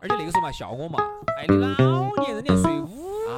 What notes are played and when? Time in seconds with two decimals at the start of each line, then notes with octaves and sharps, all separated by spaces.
0.10 G#4
0.35 A#5
0.98 G#4
1.28 E5
1.49 G2
1.79 C3
2.17 C#4
2.49 F#2
2.64 E4